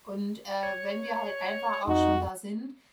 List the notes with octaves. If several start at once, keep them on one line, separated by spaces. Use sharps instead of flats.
C#5
F2 D#4 F#4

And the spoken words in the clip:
Und äh, wenn wir halt einfach auch schon da sind,